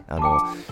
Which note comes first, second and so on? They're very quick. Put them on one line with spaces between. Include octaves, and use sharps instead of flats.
A5 D6 G5